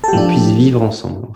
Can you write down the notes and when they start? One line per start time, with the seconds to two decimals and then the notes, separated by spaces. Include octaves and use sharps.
0.04 A4
0.08 G4
0.13 F3
0.17 D4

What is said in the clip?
qu'on puisse vivre ensemble.